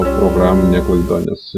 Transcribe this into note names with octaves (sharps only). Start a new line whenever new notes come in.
C2 G3 C#4 F4 E6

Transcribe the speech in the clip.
programinė klaida, nes